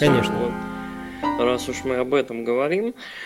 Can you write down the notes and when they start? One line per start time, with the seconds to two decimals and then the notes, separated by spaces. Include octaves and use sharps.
0.07 F3 G#3
1.23 D4 A#5 B5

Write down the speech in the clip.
конечно. Вот, раз уж мы об этом говорим.